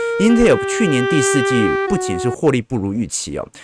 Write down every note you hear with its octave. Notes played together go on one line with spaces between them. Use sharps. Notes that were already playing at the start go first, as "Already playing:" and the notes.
Already playing: A#4
G4
F#4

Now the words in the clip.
Intel 去年第四季不仅是获利不如预期哦，